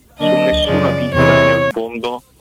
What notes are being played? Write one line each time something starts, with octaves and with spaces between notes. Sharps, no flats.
D3 F#3 A#3 D4 D#5
F#2 C#3 F3 G#3 D5
E2 C3 E3 G#3 C#5